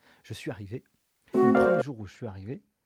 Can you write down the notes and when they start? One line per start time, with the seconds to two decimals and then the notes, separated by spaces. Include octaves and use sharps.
1.34 A3 C4 F#4
1.55 A#4 C5 D5 F5